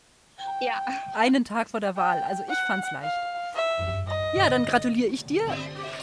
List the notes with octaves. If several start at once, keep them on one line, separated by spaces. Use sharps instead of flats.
G5
G5
F#5
F5
E5
D#5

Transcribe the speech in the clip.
Ja. Einen Tag vor der Wahl. Also ich fand's leicht. Ja, dann gratuliere ich dir.